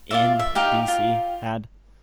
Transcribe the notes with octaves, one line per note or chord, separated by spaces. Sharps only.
F4 D5 E5
E5
D#4 G4 F5 G5
F4